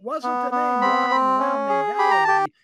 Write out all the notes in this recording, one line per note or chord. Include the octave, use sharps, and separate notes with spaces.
B3
B3
C4 B5
C4
C#4
G#4
G4 B5
A#5
G4 A5